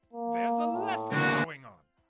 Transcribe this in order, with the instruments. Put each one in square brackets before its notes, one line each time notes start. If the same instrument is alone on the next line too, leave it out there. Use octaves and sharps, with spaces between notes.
[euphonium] A#3
A2
[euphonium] E2 [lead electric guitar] D3 A#3 [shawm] F#4